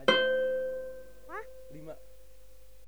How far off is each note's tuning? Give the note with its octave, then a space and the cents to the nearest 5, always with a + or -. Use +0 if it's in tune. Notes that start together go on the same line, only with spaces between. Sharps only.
C5 -15